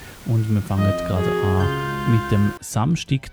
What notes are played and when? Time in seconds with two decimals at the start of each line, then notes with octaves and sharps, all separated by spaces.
0.77 F2 D#5
1.13 F#4 G#4
1.58 C#2 F4 G6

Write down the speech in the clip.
und wir fangen gerade an mit dem Samstag.